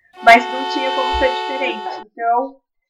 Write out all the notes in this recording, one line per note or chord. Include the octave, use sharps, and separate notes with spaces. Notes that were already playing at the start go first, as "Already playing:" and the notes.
F#4 A4